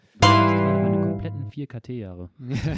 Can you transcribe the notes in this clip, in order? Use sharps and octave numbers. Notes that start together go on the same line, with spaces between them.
G#2 E3 G3 F5 B5 C6